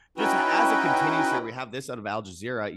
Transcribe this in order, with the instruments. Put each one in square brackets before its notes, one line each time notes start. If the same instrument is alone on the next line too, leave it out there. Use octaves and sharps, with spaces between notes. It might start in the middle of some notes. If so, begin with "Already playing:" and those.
[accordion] C#4 D#4 E4 F#4 B4 G5